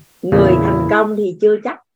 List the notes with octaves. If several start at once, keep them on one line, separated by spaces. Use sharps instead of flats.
E2 A#2 C#3 E4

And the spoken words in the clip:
người thành công thì chưa chắc